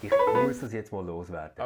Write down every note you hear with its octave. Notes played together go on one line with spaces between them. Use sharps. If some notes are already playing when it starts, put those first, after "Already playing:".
C#5
B4
A4
B3 B4